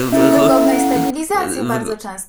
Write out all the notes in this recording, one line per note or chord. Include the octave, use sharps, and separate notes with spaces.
C#4 E4 A4 E5
E5
F5
F#5